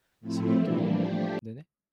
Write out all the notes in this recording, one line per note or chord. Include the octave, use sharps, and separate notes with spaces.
A2 F3 A3 C4 E4
E3 G3 A#3 D4
F3 A3 D4 G4